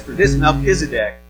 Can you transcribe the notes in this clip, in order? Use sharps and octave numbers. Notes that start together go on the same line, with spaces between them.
G#1 C#3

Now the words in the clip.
For this Melchizedek,